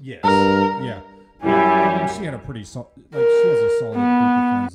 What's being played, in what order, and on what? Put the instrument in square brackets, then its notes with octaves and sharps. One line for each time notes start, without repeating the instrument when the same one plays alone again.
[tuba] G2 [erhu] A#4
[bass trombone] F#2 [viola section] G3 G4 [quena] E4 [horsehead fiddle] G#5
[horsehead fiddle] A#4
B3